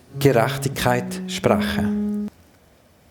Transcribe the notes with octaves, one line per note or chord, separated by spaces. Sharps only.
C#3
F#3
G#3
G#3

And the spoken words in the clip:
Gerechtigkeit sprechen.